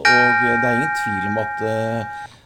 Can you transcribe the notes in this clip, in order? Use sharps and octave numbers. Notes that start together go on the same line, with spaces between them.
G#5 F6 G6 A#6 D7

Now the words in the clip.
Og det er ingen tvil om at, eh,